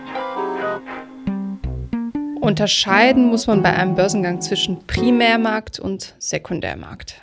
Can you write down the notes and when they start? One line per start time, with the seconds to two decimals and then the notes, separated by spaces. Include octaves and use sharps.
0.15 B4 C5 F5 G5 B5 D6
0.35 F#3 D#4 E4 G4 G#4 F#5
0.62 C3 F3 G#3 F#4 D#5 B5 F#6
1.27 G3
1.64 B1
1.93 A#3
2.15 D4
2.44 D#3
2.88 A3 B3 C#4 E4 C#5 E5
3.51 D#3 E3 G#3 C#4 F#4 G5
4.97 B3 D#4 F#4 A4 C5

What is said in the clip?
Unterscheiden muss man bei einem Börsengang zwischen Primärmarkt und Sekundärmarkt.